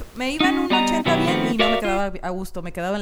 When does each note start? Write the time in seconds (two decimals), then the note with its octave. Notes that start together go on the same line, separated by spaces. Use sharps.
0.40 C#4 D#4
0.70 G3 B3 D#5 A#5
1.05 B2 D#3 F#3 B3 E4 G4
1.27 D#3 F3 A3 B3 C4
1.59 F#4 A#4 D5 E5 F5
1.85 F4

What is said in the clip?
me iba en un 80 bien y no me quedaba a gusto, me quedaba en